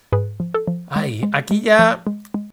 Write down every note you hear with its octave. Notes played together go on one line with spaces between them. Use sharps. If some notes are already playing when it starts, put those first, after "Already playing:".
G#2 G#4 B4
F3
A4
F3
G#3
G#3
G#3
F3
G#3
G#3